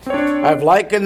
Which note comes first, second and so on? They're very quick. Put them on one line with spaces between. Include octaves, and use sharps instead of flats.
C4 C#5 D4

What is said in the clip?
I've likened